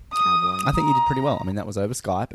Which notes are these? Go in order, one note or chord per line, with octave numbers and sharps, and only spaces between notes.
D#6
A#5